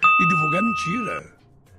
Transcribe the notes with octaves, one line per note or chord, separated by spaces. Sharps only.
D#6 E7